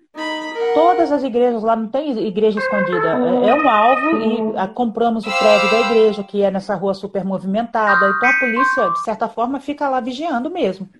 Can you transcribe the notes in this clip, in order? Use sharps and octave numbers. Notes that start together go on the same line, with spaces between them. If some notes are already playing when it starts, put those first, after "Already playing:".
D#4 B5
A#4 F#5
C5
A4
B3
D#5
A3
C5 F5 G5 B5 D6 E6
C6 C#6 D#6 F6 G6 A#6
G6 B6 C#7 D#7
C6 C#6 G6
D6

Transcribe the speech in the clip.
Todas as igrejas lá não tem igreja escondida. É, é um alvo e a, compramos o prédio da igreja, que é nessa rua super movimentada. Então a polícia, de certa forma, fica lá vigiando mesmo.